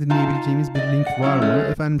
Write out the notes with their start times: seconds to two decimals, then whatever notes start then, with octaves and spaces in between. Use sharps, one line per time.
0.10 D#4 F4 F5 A5
0.75 D5 D#5
1.07 F#5
1.22 F#3 C#4 E4
1.42 G#3 A3 C#4